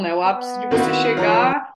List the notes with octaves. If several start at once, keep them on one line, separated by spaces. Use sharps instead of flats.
B3
D#3 A#3 C4 E4 F#4
F3 F4 C#5 A#5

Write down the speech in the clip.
né? O ápice de você chegar